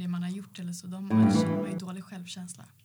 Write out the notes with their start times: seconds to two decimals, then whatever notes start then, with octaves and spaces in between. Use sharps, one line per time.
1.10 A2
1.22 G2
1.34 E3